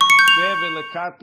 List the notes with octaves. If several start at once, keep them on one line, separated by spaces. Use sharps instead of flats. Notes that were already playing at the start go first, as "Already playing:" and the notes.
C#6
C#7
G6
F7